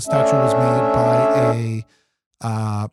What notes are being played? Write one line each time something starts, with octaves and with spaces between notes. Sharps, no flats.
A3 C#4 D4 E5